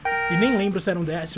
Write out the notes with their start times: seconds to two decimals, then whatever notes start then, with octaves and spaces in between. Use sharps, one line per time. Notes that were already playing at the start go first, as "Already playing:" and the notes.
0.05 A#4 G5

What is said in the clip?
E nem lembro se era um DS.